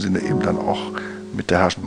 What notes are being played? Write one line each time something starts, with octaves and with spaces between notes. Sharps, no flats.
G#2 F#3 D#4 F#4